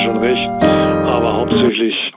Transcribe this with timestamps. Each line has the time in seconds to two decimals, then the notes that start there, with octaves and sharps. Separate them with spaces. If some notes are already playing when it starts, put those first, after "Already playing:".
Already playing: A#2 G3 F5
0.61 F2 D#3 G3 D#5
1.51 A#2 G#3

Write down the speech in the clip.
schon recht, aber hauptsächlich